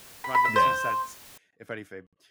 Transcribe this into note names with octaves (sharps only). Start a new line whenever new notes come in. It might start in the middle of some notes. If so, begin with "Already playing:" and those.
B5
B5
E5
C5